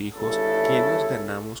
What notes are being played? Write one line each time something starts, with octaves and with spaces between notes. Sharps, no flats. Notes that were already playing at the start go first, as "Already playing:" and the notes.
G1 C#3 E4 A4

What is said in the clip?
hijos, ¿qué nos ganamos